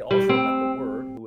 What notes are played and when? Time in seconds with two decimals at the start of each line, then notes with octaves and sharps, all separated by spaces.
0.11 G3
0.29 C4